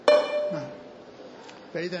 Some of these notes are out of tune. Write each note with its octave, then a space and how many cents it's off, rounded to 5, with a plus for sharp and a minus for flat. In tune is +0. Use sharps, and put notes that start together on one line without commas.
D5 +20